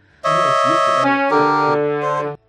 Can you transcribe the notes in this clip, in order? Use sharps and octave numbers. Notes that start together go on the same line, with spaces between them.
C#5 D#5 E5
C#4
D3 G4 A#4
C5